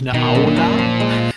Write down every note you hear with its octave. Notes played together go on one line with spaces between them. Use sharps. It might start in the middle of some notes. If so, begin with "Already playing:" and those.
B2 D#3
F#2
A#2
F#2
F3
G#3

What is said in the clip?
Eine Aula?